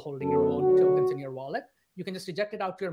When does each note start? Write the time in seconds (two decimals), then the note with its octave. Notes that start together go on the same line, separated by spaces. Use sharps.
0.22 F#2 D3 B3 A4
0.59 D2 D3 F#3 F#4